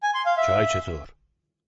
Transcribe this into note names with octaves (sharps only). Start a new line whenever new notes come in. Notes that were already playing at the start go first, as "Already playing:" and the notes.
G#5
C6
F5
E5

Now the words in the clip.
چای چطور؟